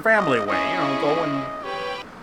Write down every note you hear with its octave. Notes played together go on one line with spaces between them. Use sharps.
D#5
C#4 E4 G#4 D#5
D#5
D#5
G4 B4 C#5 G5